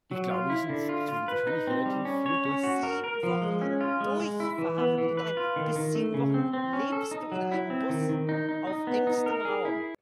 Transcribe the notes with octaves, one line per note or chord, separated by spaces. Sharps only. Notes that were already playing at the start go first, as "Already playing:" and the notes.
F#3
F4
E4
D3
F4
F4
B4
D#4
C4
G3
C#4
C#5
C#4
F#4
A#4
A#4
F3
G#3
C#4
F4
G#3
G#3
E4
E3
B3
E3
B4
F4
D#3
D#3
A3
C#3
C4
C4
C#4
A4
D#4
F#3
E4
C4
D#3
D#3
D#4
D#4
D#4
B3
D#4
A#4
G#4
E4